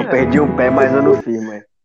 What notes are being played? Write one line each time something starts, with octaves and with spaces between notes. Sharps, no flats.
E2 C#3 E3 B3 G#4
F#4
A2 E3 B3 E4
E4